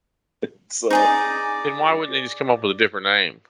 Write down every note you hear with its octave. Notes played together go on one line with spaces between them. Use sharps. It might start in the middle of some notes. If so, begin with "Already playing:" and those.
D#4 G#4 D5